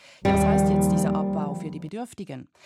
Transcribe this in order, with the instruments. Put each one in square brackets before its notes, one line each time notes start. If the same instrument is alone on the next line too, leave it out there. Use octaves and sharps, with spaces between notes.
[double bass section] D#2 F3 [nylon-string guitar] G3